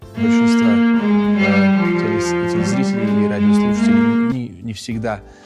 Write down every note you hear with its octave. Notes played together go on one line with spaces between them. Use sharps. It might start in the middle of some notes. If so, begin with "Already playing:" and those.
A#3
G#3
G3
F3
G3
G#3
G#3
A#3